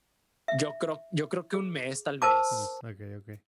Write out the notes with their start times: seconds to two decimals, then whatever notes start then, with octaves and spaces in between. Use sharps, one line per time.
0.48 E5
1.54 G#4
2.22 A#4 C5 A5 D6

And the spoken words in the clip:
Yo creo, yo creo que un mes tal vez. Ok, ok.